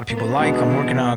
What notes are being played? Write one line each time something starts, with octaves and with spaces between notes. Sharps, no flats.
A#3
B3
C4
C#4
B2 D3 G#3 B3 D4
D3 D4
E3 E4
B2 B3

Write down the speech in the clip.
of people like. I'm working on a